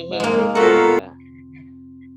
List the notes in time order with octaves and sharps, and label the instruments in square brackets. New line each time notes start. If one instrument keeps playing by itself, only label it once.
[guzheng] G#3 A#3
[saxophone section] B2 F4 A4 [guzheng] F#4 F#5 [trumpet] A#4